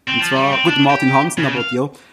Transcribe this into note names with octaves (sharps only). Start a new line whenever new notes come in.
C4
F3
G3
C4
D4
G4
C#3
F5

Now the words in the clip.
Und zwar, gut, Martin Hansen, aber ja.